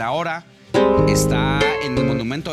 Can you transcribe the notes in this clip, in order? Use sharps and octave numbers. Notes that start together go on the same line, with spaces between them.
G3 G#3 C4
G#1 D#3
A4 C#5 C6
C#3 C5